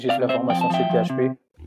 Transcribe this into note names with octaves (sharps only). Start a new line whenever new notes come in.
C3 D5 F5
C4 C5 E5
F3 G5
A5
F3 E5 G5
F3
C3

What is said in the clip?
j'ai fait la formation chez THP.